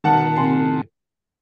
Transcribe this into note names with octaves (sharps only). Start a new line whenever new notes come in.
D#3 F#5 A5
C3 G#5 C6